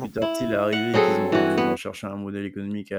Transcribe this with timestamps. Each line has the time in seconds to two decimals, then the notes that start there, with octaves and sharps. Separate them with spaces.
0.22 E4
0.73 F#5
0.94 F#3 C4 G#4 A4
1.32 E3 F#4
1.57 B3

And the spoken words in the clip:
quand Peter Thiel est arrivé et qu'ils ont, ils ont cherché un modèle économique à